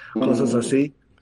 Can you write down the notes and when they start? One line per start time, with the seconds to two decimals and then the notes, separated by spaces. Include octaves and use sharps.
0.15 A2
0.20 C3
0.26 A#2